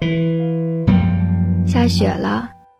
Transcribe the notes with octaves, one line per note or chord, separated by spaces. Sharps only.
E3
F#2 F3 G3 A#3